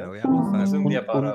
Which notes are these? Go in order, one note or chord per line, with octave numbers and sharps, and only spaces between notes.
C4
E3
A#3
G3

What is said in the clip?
lo voy a No gozar. es de un Un, día para un otro.